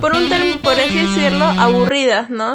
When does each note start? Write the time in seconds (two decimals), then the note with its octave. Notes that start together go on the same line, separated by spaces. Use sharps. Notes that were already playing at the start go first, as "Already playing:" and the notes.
0.14 B3
0.27 C#4
0.33 E4
0.39 D4
0.64 E4
0.77 D4
0.89 G3
1.27 F#3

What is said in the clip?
por un term- por así decirlo, aburridas, ¿no?